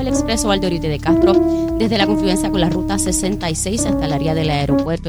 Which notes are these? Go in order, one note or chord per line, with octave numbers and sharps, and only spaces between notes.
C#4
D4
E4
F4
E4
D#4
D4
C#4
C#4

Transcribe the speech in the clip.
El expreso Valdeorite de Castro desde la confluencia con la ruta 66 hasta el área del aeropuerto